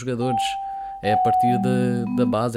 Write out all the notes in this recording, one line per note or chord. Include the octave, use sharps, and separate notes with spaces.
G5
F#5
G3
B3